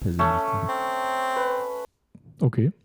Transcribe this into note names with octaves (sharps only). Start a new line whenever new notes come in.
A3 C#4
C4
B4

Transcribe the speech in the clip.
persönlich kennen. Okay.